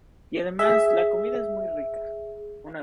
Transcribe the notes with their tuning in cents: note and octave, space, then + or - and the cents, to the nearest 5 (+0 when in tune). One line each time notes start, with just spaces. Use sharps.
G#4 +0 E5 +0